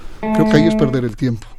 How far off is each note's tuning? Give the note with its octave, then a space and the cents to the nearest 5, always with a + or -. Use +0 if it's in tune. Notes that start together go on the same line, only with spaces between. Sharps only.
A3 -25